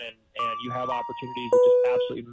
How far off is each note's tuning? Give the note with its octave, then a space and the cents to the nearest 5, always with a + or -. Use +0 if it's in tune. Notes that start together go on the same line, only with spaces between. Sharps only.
D6 -15
A#5 +20
B4 +5